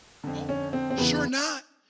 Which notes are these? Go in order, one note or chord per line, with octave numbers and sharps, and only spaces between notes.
F2 D3
C#4
C4
C4
E2 C#3 E3 B3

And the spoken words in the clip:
Oh, sure not.